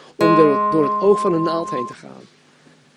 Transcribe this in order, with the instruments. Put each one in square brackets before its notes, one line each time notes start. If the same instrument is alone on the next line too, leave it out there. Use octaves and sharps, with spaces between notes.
[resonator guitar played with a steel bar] G#3 [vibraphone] C6